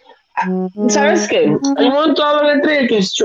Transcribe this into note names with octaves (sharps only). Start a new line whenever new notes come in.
F#3
G#3
G#3
C#4
C#4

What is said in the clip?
¿Sabes qué? Hay un momento en el que